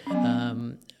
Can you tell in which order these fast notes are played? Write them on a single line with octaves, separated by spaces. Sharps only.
C#4 F#3 B3